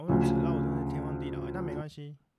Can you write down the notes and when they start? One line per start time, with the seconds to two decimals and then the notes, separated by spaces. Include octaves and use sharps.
0.08 D2 C#3 F3